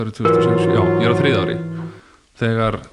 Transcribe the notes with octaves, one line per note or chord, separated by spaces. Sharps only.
G#2 E3 F#3 F4 A#4